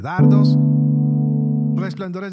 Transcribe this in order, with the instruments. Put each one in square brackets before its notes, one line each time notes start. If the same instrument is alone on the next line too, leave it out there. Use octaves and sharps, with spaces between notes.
[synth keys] D3 A3 B3